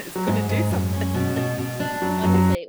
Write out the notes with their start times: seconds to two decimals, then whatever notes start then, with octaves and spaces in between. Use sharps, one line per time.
0.16 F#3
0.27 G#2 G#3
0.49 G#2
0.71 F#2
0.92 C#4
1.14 B2
1.36 B2
1.58 B2
1.80 D4
2.02 F#2 F#3
2.23 F#2 F#3
2.34 F#3